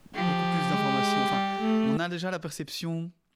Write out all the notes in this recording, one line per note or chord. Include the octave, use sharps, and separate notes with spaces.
F3 G4
G#3
G3
A3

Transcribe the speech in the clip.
beaucoup plus d'informations. Enfin, on a déjà la perception